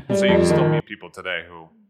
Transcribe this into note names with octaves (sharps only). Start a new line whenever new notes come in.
G3
F2
D#3